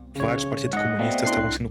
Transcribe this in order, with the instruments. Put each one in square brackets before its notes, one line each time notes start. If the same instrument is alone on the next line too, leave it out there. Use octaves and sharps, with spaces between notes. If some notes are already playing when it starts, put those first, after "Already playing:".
[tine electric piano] C#3 C#5
[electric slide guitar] G#2 [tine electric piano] D#5 F#5
[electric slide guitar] B2 A3 C4 [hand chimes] D5 F5 G5
[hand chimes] D4 E4 [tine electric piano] C6 F#6 C7